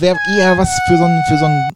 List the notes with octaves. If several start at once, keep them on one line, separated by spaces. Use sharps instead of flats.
G#5
F#5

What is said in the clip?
wäre eher was für so einen für so einen